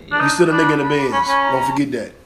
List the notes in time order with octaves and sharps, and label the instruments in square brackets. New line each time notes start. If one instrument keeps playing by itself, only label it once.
[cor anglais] D4
[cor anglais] D#4 [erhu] A5
[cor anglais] D4 [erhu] B5
[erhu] B5
[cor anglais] C#4 [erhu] B5
[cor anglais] C#4
[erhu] A#5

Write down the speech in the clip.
Yeah. You still a nigga in the bins. Don't forget that.